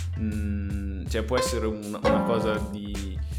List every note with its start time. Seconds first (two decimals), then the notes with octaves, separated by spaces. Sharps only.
1.37 C5
2.05 F3 G3 C#4 C5 C#5